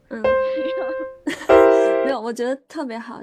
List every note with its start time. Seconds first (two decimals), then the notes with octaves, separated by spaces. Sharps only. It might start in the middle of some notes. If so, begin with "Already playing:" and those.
0.24 C5
1.49 E4 G4 A#4 C5